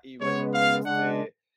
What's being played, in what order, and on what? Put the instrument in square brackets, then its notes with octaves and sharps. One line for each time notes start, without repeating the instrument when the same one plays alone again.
[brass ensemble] C#3 G#3 B3 C#5
F5
C#3 G#3 D4 F#5